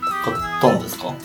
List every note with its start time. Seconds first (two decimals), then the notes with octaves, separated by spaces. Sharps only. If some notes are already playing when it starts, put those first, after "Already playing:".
0.02 E6
0.11 G4 D#6
0.31 E6
0.42 G#4
0.52 D#6
0.63 A4 G#5